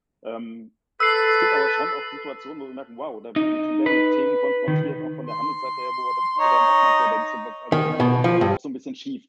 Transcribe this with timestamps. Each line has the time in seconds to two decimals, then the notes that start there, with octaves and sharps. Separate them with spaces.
1.00 A4 B4 E6 C7
3.36 D#4
3.86 B4
4.68 D#3
5.27 C6
6.39 D#4 C#5
7.72 D#3
8.00 B2
8.24 F3
8.41 G2